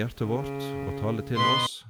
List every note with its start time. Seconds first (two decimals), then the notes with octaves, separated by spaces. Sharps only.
0.21 C#3
1.36 B2 B4 C6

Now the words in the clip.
hjertet vårt og tale til oss.